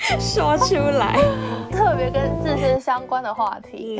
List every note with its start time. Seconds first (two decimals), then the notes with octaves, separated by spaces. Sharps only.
0.09 A#1 G4
0.33 A#1
0.56 A#1 F#4
0.79 A2
1.01 A#1
1.25 A2
1.48 A#3
1.71 A#1
1.93 A1 F4
2.16 A1
2.24 E4
2.39 A1
2.49 G#4
2.55 G4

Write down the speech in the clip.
说出来，特别跟自身相关的话题。